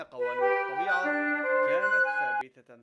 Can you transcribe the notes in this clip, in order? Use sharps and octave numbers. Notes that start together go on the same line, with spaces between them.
B4
G4
G5
F#6
D4
C5
F#6
G#5